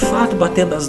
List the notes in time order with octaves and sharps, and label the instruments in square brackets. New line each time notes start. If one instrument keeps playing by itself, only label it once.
[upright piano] G3 C4 [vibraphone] A4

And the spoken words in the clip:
fato batendo as